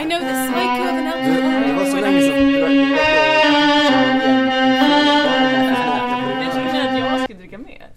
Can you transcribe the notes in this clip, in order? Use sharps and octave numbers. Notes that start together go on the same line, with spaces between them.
C4
B3
C4
C4
C#4
C#4
C#4
C#4
D#4
D4
C4
C4
C4
D4
C4
B3
C4